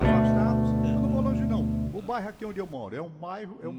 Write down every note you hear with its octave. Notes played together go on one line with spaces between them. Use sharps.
D2 B2 A3